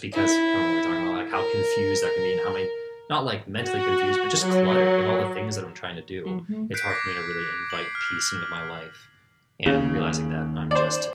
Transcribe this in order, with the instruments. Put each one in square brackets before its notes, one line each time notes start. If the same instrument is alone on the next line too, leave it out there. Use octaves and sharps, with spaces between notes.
[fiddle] E4
A#4
[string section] F#4
F#3
[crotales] F#6 G6 B6 C7 D7
D6 G#6 A#6 B6
C7 F#7
F6
[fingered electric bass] D#2 [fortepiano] C#3
[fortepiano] C5 D5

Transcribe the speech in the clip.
because kind of what we're talking about, like how confused I can be and how many, not like mentally confused, but just cluttered with all the things that I'm trying to do. Mhm. It's hard for me to really invite peace into my life and realizing that I'm just